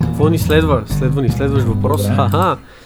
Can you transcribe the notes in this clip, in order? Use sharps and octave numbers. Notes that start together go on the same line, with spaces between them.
D#1 A#2 E3
G#2 E3 F3 G#3
G#1 E2 D#3 F#3
G1 G2 D3
C#2 A#2 G3 A#3
G2 G3 B3